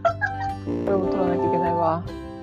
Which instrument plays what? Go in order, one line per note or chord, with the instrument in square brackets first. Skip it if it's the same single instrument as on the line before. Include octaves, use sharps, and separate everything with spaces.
[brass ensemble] G5
[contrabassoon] A#1 [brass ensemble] D4
[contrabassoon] C3 [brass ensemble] D4
[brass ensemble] A5